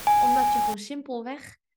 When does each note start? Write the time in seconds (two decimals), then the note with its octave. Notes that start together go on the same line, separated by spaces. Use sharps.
0.07 G#5